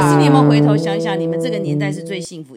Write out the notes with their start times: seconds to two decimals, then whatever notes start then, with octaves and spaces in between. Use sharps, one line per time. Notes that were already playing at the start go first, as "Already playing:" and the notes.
Already playing: D3
0.78 E3
1.65 D3
1.94 E3